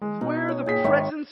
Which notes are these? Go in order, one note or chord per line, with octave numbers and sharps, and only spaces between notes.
G#3
B2 D#4
C#5
A#2 G#4 G5 B6
G#1 C#5 E5 F#5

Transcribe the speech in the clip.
where the presence